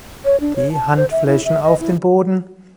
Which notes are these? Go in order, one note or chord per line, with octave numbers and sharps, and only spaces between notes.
C#5
D4
C#5
A5
C5
E5
E4
E5
D#5
E4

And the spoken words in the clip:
die Handflächen auf den Boden